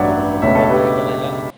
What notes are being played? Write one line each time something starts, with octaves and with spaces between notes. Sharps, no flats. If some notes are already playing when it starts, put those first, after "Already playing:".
Already playing: A1 G2 F#3 C#5 D5 E5 F#5
C#2 B2 A3 D4 C#5 E5
A4 C#5
G4 B4